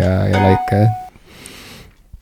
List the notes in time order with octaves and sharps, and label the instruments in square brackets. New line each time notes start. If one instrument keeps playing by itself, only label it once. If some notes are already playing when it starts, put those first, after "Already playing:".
Already playing: [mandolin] G#5
B3 D#4 G#4 F#5